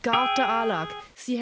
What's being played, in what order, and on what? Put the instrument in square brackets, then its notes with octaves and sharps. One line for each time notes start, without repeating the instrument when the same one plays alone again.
[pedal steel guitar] G#4 G5 E6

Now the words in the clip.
Gartenanlage. Sie